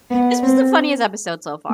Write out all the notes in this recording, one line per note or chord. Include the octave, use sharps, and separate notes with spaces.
B3
C4